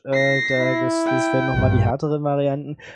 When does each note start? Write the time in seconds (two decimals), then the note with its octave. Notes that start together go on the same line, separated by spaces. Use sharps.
0.13 A#6 C7
0.59 E4
1.06 G5
1.54 A#1 G2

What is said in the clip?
Äh, da, das, das wären nochmal die härteren Varianten.